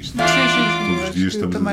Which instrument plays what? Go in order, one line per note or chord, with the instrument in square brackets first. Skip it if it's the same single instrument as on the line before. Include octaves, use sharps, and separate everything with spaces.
[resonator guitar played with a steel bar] E2 D5 F5 [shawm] D4 [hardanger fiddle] F4 D6